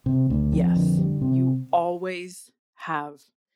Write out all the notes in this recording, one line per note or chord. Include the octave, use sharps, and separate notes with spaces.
C3
D2
F2
D3
G3
C3